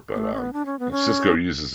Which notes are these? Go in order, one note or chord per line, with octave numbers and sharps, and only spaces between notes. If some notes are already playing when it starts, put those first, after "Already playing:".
B3
A3
C#4
B3
D4
C#4
B3
C#4